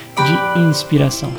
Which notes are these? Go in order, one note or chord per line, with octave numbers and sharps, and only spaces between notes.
G4 B4 D5 B5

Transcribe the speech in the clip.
de inspiração.